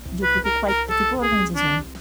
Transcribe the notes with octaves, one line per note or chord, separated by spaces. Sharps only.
B4
A#4
A#4
A4
G#4
D4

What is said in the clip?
Yo creo que cualquier tipo de organización